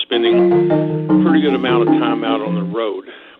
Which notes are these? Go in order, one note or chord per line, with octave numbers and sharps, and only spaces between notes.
C#4 F4 F5
F4 F5
F#3 D#5
F4 F5
D#3 F4 F5
D#3 D#4 D#5
D#3
F#3 D#4
C#4
C#4
D#3 F4
C#4 D#4
C#4
C#4
F3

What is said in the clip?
spending a pretty good amount of time out on the road.